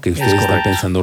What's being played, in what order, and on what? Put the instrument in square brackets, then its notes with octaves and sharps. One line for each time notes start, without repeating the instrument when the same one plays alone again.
[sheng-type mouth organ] G5 A5 A#5